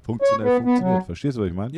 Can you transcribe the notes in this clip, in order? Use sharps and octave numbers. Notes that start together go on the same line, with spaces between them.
C#5
B3
B3
F#3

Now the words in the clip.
Funktionell funktioniert. Verstehst du, was ich meine?